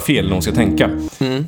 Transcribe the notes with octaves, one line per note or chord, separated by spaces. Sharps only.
D#2
D#3 A#3 D#4